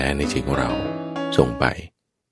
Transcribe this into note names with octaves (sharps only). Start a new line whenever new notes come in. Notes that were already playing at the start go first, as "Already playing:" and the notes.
Already playing: C#4
G2 B3
C#4 D4
D#4
E3
C#4